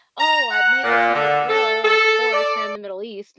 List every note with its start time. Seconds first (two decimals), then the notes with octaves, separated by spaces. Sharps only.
0.19 A#5
0.51 F#5
0.83 A#2
1.13 D3
1.49 A4
1.84 A4
2.33 D5